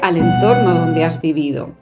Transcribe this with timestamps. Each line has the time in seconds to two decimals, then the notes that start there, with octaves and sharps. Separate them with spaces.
0.20 B2 G3 B3 F#5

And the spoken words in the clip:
al entorno donde has vivido.